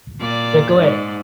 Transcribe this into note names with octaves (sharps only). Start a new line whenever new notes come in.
A#2 D5
G#2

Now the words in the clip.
所以各位，